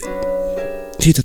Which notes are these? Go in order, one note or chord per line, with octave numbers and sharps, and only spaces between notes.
F#3 C#4 D4 B4
G4 G#4 A#4 E5 G#5